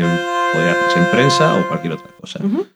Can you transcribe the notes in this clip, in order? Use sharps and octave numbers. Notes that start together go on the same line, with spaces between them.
F4 C5